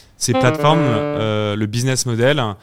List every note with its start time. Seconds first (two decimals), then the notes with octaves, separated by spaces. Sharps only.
0.34 C4
0.46 D#3
0.58 D3
0.70 D3